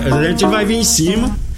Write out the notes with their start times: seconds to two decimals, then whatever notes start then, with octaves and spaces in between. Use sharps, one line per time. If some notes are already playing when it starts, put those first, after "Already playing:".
Already playing: A#3
0.11 D4 F4
0.43 D#4 F#4
1.07 G#3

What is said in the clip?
A Argentina vai vir em cima,